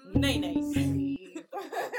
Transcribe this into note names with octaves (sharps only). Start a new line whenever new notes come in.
E2 B2 C#4
D4
D4
F#2 C#3 C#4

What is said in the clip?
nay, nay. Sleep.